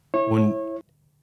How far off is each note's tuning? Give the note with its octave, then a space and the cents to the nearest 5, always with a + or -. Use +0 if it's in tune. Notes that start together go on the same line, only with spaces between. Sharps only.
E4 +0 C#5 -30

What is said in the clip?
und